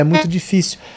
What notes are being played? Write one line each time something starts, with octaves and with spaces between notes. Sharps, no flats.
D#4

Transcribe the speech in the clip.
É muito difícil